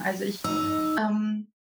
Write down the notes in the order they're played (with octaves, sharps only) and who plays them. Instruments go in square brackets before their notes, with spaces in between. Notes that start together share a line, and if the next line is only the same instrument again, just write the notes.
[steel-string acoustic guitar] D#4 [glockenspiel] E6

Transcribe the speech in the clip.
Also ich, ähm,